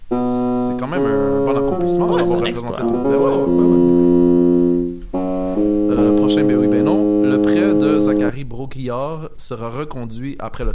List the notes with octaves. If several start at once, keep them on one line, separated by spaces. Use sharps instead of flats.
B2
C#3
F#3
F3
A#2
B2
C#3
F2
F#2
G#2
G#2